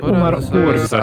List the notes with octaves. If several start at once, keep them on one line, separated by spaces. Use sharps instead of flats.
B1 B2
D1 F#2 C4
G#2 D#3 C#4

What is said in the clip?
Poradzę umarł sobie Uork za